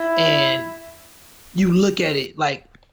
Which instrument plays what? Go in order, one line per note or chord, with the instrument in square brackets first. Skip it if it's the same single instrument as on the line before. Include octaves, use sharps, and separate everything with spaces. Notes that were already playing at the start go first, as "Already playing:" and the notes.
Already playing: [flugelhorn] E4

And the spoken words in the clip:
and you look at it like,